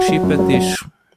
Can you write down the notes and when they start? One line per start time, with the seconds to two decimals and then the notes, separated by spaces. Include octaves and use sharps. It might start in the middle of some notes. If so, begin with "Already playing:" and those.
Already playing: F#4
0.08 F#3
0.23 F#2
0.39 F#3
0.53 F#3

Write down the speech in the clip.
Sheep-et is,